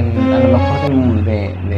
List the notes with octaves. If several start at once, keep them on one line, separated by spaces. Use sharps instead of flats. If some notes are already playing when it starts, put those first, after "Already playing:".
C4 C5
C2 C#4 C#5